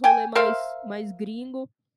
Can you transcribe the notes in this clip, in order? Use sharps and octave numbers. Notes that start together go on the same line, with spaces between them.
G5 G#5
A#4 C5 E5 F5